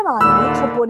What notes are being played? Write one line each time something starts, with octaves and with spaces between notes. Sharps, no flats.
D#2 A#2 D3 B5 E6 F#6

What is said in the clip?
ymlaen i ni tra bod